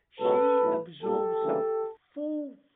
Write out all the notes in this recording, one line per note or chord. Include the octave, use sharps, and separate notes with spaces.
C#2 B2 F#3 A4 B4
B1 A2 E3
B1 A#2 G3 A#3 G4 A4
D2 C#3 E3 G3 A#3